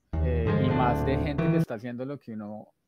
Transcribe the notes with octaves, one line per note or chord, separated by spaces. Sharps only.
D#2
G2 D3 F3 G#3
D1 D2 D3 D4
D#3 E3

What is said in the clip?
eh, y más de gente que está haciendo lo que uno,